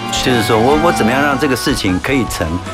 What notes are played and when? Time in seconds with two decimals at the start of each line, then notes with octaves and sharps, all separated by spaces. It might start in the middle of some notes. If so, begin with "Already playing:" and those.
Already playing: A#2 G3 A#3 D4 F4 F5 G5
0.26 F#5 G#5
0.61 A2 F#3 A#3 F5 G5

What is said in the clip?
就是说我我怎么样让这个事情可以成？